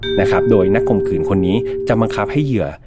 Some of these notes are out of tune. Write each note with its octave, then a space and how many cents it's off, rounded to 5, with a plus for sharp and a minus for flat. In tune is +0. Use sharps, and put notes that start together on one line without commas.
A#3 +0 D#4 +0 G4 +0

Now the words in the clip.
นะครับ โดยนักข่มขืนคนนี้จะบังคับให้เหยื่อ